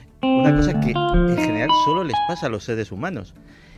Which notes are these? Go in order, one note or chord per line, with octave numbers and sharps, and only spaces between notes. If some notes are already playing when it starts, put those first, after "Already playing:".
C4
D3
D2
F4
F3
D#4
B5
G#5